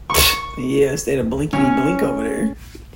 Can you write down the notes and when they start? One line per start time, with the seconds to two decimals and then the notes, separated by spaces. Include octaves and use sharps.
0.10 C#6
1.53 C#4